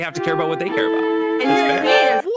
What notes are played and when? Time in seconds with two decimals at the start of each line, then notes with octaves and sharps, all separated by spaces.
0.13 F4 G4
0.65 E4 A4
1.44 C#4 G#4 F5 G#5
1.84 A4 C5 D5 G5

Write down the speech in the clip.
have to care about what they care about. And That's you're fair. creative